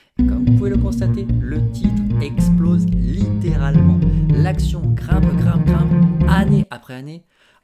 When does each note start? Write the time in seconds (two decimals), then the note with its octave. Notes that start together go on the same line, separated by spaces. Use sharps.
0.19 B1 B3
0.47 A#2 B3
0.74 B1 A#3
1.02 A#2
1.29 A#1
1.56 A#2
1.84 A#1 G#3
2.10 A#2
2.38 G#1 F3
2.65 G#2
2.92 G#1
3.21 G#2
3.47 F#1 D#3
3.74 F#2 D3 F3
4.02 F#1 D#3
4.29 F#2 D3
4.57 B1
4.84 A#2
5.11 B1 D#3
5.23 F3
5.34 D#3
5.39 A#2
5.45 F3
5.56 D#3
5.66 D2 F3
5.80 D#3
5.91 D3 F3
6.02 D#3
6.20 D2 F3
6.38 G#3
6.47 D3